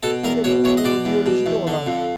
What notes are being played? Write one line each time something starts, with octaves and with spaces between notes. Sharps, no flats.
B2 A4
E2 A#4
B2 C#5
E2 C#5
D#5
B2 D5
E2
B2
E2
D3
F2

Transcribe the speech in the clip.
Bir de bu o, biyolojide olan